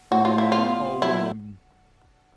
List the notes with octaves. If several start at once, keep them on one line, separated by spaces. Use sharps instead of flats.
A2 F#4
F4
E4
F4
B3
F#3 E4